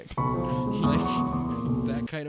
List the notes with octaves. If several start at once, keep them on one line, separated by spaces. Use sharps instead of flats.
B1 B5 C#6
F3
B1
G#3
E2 C#6 D#6
C6 D6
F#3 B5 C#6
E2 C#6 D#6
E2 C6 D6
A#2
B1
A#2